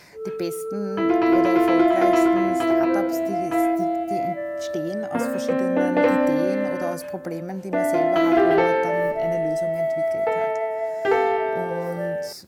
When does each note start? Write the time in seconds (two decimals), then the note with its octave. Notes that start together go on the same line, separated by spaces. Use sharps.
0.13 A4
0.97 E4
1.10 F4
1.22 E4
1.32 F4
1.45 E4
1.56 F4
1.68 E4
1.79 F4 E5
1.90 E4
2.01 F4
2.13 E4
2.25 F4 F5
2.36 E4
2.48 F4
2.60 E4
2.66 F4 E5
2.83 E4 C5
3.10 E5
3.31 F5
3.51 E4 F5
3.79 F5
4.08 F5
4.35 D5
5.15 A#3
5.20 C4 D5
5.49 C4
5.77 D4
5.97 D4
6.04 C4
7.73 D4 E5
7.94 F4
8.16 E4
8.32 F4
8.37 G4
8.51 G4
8.57 A4 C5
8.86 D5
9.15 E5
10.27 A4
11.05 G4
11.11 A4 F5
11.39 E5
11.67 C5
11.96 D5